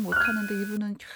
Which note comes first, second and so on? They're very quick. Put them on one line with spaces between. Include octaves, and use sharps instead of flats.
F#6 F6 G#6 D#7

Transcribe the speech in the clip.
못 하는데 이분은